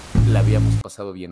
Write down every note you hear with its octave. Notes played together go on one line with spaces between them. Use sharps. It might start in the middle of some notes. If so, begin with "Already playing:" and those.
A1 C#4